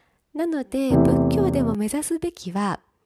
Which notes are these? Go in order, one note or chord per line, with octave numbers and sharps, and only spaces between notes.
E2 C3 E3 A3